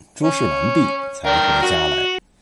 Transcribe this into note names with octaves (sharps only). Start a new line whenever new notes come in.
C#4
D4 A#4 G5
F#4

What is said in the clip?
诸事完毕，才回家来。